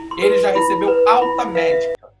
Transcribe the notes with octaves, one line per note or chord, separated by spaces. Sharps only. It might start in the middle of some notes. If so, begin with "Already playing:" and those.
Already playing: E4
C6
B4
E4 B5
B4
E4 B5
B4 F5
E5